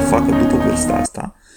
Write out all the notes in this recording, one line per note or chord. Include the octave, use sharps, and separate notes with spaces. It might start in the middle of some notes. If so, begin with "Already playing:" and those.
Already playing: E1 D#2 D#3 C#4
D#4
D#4
F4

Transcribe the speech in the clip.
facă după vârsta asta